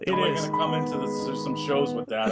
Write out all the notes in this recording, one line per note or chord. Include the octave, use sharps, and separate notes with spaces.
G#3 B5
D#3
B5
B3
G#3
D#3
D#3
B3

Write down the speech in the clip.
It and we're going to come into the, some shows with that.